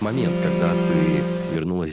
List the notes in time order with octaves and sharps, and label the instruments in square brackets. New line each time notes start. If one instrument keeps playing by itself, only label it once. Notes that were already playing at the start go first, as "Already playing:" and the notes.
[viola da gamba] F3 G3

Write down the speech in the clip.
момент, когда ты вернулась